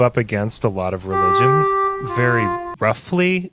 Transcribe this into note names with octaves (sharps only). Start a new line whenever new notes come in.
G4
F4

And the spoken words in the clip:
up against a lot of religion very roughly